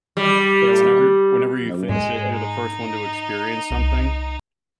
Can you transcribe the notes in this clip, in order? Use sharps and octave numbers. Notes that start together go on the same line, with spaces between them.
G3
G#2 G#3
D#4
C2